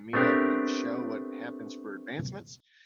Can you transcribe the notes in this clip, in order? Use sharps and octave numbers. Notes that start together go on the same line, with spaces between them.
A3 B3 C4 D4 G4 A#4